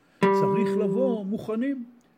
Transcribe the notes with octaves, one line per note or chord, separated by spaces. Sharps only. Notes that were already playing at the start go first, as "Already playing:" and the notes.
G3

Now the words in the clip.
צריך לבוא מוכנים.